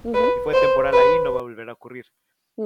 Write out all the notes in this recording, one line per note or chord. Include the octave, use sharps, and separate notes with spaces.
B4
C5
B4